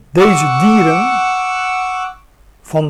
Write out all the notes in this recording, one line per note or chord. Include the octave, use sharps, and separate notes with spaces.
F#5 C#6 D6 E6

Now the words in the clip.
deze dieren, van